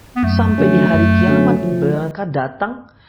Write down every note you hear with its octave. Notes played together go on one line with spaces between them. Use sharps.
B3
F#2 A3
D3 F#3 C#4
F#2
D3 F#3 C#4
F3
G#3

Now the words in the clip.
Sampai di hari kiamat mereka datang